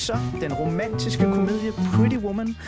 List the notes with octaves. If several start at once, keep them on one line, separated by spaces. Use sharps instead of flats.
B2
F#4
F5
A4
B2
G3
A3
F#3
A2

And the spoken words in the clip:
så den romantiske komedie Pretty Woman,